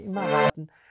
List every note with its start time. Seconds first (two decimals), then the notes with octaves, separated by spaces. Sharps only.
0.13 D3 A3 C5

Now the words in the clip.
immer raten,